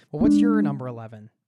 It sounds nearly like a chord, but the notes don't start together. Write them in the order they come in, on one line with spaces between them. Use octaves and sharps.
A#3 D4 G#3